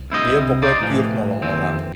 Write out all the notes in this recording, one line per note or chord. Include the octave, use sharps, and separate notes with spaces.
C2 E4 C5 D#5
C3
D#4 C5 D5
A2 E3 F3
D#2 E3 C4